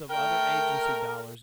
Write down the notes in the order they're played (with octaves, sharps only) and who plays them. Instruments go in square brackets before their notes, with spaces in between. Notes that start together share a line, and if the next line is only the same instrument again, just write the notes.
[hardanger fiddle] A3 G5 [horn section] A#4